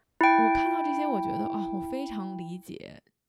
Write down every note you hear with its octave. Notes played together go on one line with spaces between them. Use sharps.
E4 G5